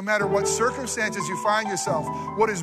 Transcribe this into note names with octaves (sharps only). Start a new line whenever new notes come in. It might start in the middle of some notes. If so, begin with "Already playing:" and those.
E2 D#3 G3 A4
G4
A4
B4
B2 A3
C6
B5
A5
G5
E2 C3 D#3 A3 A5
B5
C6